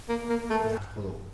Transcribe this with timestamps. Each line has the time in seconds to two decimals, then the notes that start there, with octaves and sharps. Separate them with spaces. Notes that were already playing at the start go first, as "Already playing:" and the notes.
0.09 A#3
0.30 A#3
0.50 A3